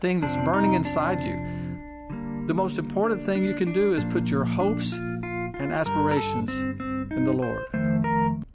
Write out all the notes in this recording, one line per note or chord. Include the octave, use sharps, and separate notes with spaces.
F2 C3 F3 C4 D4
D#4
D4
D3 G3 A#3
D4
D4
D4
A#2 F3 A#3 D4
D4
F4
F4
F4
G2 D3 G3 A#4
A#4
A4
C4
C4
D#4
C5
F2 D#3 A3 C5
A#4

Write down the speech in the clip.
thing that's burning inside you. The most important thing you can do is put your hopes and aspirations in the Lord.